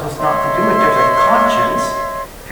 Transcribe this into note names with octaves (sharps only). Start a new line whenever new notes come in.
C#5 D#5 E5 C6